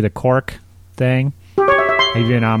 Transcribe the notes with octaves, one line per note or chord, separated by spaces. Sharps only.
G4
C#5
E5
E5
C6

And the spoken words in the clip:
the cork thing. Even on